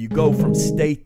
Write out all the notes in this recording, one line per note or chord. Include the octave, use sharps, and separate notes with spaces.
G#3
C3
G3
G#3
D#3